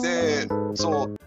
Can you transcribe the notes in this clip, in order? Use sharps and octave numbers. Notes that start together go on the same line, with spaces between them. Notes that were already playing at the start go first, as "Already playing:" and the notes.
Already playing: B3
G#2
G#2 A4 B4
G#2 C5
C#5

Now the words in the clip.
でそう。